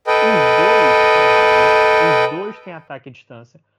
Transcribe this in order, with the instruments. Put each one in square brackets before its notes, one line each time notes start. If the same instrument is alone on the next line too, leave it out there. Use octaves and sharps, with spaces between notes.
[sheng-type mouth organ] A4 B4 D#5 G5